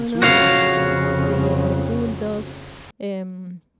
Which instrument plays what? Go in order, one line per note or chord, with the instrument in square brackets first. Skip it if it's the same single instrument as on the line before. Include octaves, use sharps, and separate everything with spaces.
[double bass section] F2 C#3 [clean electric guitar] F#4 C#5 F5